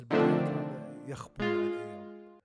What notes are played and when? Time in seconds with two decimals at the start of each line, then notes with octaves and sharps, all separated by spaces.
0.11 D3 D#3 F3 A3 C4 D4
1.40 G#3 F4